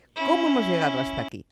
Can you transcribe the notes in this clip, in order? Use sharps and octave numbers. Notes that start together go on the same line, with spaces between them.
C#4 E4